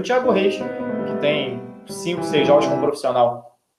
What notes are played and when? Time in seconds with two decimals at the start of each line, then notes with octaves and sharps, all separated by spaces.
0.24 D#4
0.42 C4
0.61 B3
0.80 B3
0.89 A3
0.99 G3
1.09 A3
1.89 G3
2.17 E3
2.29 G3
2.37 F#3
2.45 E3
2.63 C3